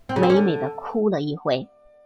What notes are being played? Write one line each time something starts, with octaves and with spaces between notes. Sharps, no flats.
C4
C#3
C4
C#4
D3